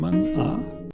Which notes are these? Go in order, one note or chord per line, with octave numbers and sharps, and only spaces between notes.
F2 D#4
D#3 C#4 G#4
F2